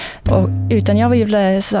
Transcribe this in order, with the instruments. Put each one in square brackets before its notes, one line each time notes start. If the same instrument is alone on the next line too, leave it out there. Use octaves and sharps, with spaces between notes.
[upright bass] G2 C4